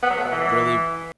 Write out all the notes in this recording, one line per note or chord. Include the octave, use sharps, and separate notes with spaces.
B3
F#3
A3
B2
E3